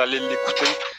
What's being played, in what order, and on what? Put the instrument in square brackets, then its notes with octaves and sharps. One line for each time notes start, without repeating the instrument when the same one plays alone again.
[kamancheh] B4 C#5